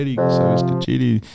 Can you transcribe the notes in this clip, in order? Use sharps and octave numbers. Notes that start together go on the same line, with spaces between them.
F2 C3 F3